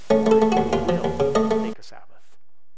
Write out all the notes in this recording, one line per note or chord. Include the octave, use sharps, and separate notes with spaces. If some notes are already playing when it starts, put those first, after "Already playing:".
A3 C#4
A3
A4
A3
D#2 F#4
D#2 F4
F3
D#2
C#3
A3 D#5
A3